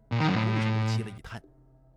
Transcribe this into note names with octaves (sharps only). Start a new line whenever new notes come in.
A#2
D#3
F#2
A2